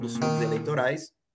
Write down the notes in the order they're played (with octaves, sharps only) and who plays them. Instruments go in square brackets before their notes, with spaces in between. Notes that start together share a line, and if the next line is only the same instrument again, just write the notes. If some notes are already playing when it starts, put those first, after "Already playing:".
Already playing: [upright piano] A#2
A#2
[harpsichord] D#3
[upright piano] A#2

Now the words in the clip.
dos fundos eleitorais,